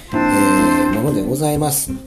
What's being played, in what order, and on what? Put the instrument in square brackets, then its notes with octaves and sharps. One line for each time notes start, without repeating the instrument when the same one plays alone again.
[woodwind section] C4 D4 [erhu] C5